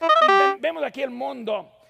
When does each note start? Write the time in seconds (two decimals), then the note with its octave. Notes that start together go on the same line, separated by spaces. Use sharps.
0.03 E4
0.09 D#5
0.15 E5
0.22 D#5
0.28 G4